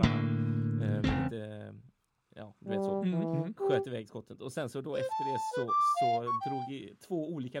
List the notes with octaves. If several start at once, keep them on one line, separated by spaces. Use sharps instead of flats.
A2 D3 A#3
E1 C#2 C#3 C4
G3
E3
G4
C5
A5
B4
D6
F5
C#6
G5